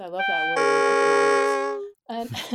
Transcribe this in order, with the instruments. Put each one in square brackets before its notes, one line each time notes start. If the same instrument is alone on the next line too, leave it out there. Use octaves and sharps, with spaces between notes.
[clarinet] G5
[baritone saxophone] C#4 [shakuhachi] G#4 [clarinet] A#4